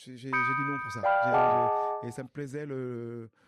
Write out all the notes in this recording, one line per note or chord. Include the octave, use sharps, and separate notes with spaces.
B5 D#6 G6 C#7 D7
D5 F5 G5 B5 F6
G#4 D#5 F#5 G#5 A5 D6